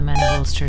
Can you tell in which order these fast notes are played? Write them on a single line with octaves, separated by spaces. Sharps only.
G#5 G5 D5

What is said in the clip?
men of Ulster